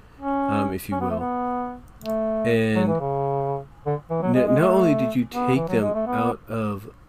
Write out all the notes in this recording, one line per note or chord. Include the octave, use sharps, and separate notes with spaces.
C#4
C#4
B3
A3
B3
A3
F#3
E3
C#3
D3
E3
F#3
G#3
G#3
A3
B3
E3
F#3
G#3
A3
B3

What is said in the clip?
um, if you will, and not only did you take them out of